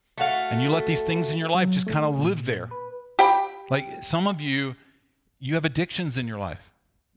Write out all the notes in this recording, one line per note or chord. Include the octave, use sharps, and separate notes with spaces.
A3 F#4 F5
F#3
A3
A#2
B4
G4 G5 B5